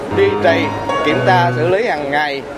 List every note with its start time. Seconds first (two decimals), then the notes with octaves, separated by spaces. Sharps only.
0.11 G#2
0.47 C#4
0.63 A#5
0.89 C#5
1.07 B2